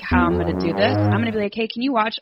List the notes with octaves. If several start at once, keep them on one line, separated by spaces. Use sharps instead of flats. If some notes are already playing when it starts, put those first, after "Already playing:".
E2
F2
F#2
G2
G#2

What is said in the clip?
how I'm going to do this. I'm going to be like, hey, can you watch?